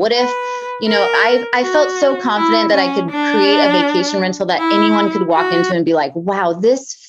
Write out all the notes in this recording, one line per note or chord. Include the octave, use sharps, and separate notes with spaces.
B4
A#4
F#4
E4
C#4
D4
E4
F#4